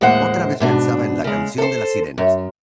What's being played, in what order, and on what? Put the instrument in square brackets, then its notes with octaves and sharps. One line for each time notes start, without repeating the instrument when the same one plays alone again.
[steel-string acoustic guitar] D#2 A2 G#3 C5 F#5
G#2 B2 D4
C#3 G#3
A4 C5
F#2